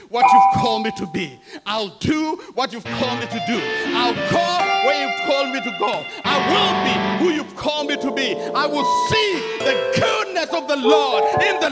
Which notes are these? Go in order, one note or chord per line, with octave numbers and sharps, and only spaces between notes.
G5 A5 B5
A#2
F5
F#4 A4
C#4 F4
F#3 D5
G4 F5
G3 A3 F#4
A#1 F3 A3
B5
A3 A#3 A#4
G4 B4 C5 E5
C5 E5 A5
A4 G#5 A5 C6
A4 D5 D#5 F5 G5 G#5
D#4 C5 D5 F#5 A5 C6